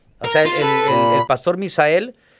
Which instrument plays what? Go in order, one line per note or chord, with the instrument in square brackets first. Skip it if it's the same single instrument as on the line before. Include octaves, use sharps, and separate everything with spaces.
[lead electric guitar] A#4
F4
[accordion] A4 [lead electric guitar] B4
[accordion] A#2 [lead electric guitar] B5